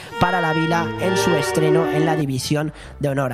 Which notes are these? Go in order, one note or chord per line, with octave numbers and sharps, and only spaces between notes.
A#4
A2
G4 A#4 D5 A5
F#4
D4